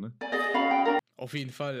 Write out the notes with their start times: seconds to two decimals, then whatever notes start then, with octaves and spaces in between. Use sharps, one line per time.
0.21 D5 G#5
0.32 G#4 D5 D#5
0.54 C#4 F#4 F5 B5
0.71 G5
0.85 D4 A#4